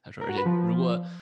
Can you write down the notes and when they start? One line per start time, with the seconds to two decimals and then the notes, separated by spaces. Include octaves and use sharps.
0.21 A#4
0.29 F#4
0.37 B4
0.46 F3